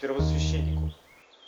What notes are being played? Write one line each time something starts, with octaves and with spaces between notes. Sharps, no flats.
D#2